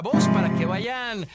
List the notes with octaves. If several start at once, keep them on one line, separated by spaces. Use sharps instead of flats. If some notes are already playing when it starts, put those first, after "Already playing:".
G#2 C3 F3 G3